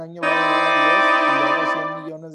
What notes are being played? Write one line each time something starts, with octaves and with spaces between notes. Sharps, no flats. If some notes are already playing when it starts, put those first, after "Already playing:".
C4 D#4 E4 D5